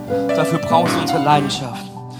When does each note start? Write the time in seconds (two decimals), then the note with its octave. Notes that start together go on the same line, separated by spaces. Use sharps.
0.08 C#4 B4 F5
0.29 D5 E5
0.70 A#2 B3 F#5
0.86 G2 A#2 C#4 D#4 F4
1.08 F5 F#5
1.30 G#2 G3